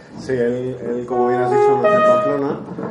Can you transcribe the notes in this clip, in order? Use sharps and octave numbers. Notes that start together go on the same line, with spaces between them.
F#4
G#4
D#5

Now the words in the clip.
Sí, él, él, como bien has dicho, nace en Pamplona.